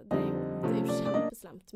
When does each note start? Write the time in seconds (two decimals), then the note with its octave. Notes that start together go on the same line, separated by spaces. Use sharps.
0.11 F2 D3 G3 C4 D#4 D#5
0.63 C3 F3 A3 C#4
0.88 D5
1.05 D5
1.14 A#3 D4 D#5